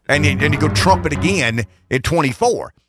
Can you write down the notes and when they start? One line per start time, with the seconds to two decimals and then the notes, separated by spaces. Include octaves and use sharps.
0.14 G2
0.22 F#2
0.30 G2
0.40 A2
0.52 G#2
0.65 G2
0.77 F#2
0.90 F2
1.15 F#2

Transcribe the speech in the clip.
And, you, and you go trump it again in 24.